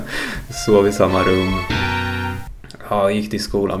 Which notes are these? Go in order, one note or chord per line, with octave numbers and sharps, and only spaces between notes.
F5
A4 E5 C#6
F#2 B2 G5 A5 A#5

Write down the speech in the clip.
Sov i samma rum. Ja, gick till skolan.